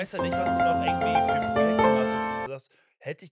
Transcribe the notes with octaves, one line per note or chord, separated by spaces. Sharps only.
F2 C5
F5
F2 F5
F5
F2
G5
A3 F5
G5
A3 F5
F5
A3 D5
A4
A3 C5